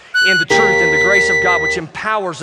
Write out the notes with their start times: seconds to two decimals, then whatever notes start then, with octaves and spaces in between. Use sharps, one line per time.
0.14 F#6
0.50 D#2 G4 A#4 B6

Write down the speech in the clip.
in the truth and the grace of God, which empowers